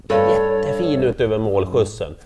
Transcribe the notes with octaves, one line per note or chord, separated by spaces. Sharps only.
G2 A4 C#5